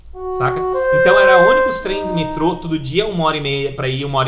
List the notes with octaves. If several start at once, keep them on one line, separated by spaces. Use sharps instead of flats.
F#4
C5
D#4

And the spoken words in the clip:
Saca? Então era ônibus, trens, metrô, todo dia, uma hora e meia pra ir, uma hora